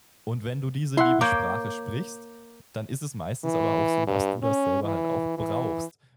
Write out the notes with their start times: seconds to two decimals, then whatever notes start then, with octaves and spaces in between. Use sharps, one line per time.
0.97 E4 E5 F#5 C6
1.21 A#3 C#5 D6 G6
3.44 E3
4.07 G2
4.43 C#4
4.84 E3
5.38 E3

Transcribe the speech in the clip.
Und wenn du diese Liebessprache sprichst, dann ist es meistens aber auch so, dass du das selber halt auch brauchst.